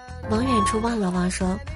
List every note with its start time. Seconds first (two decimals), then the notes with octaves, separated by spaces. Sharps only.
0.23 G2 F3 G5
0.45 A5 C#6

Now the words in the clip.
往远处望了望，说